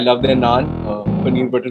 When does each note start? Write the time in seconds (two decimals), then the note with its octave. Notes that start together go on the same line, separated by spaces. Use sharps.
0.21 D2 G#2
0.46 E1
1.06 A#1 A2 E3 G3